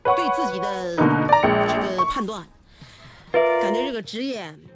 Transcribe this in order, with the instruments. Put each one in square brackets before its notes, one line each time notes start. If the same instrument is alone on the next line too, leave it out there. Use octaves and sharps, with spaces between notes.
[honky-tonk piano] B4 C#5 F#5 C#6
B2 D3 A3 A#3 D#4 B4
D5 A#5
A#1 G#3 G5 C#7
C#6
[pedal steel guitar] F4 A#4 D5 [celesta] B4 E5